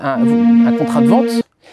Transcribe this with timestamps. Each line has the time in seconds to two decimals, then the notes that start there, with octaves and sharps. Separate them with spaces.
0.14 A#3